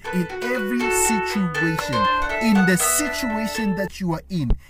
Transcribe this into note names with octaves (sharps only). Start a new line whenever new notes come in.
A4 B4
F#4
B4
F#4
F#4 A4
F#4
B3
A4 B4
D4
C5
D4
F#5
A4 E5
B3 F#5
B3 E5
D4
A4
A4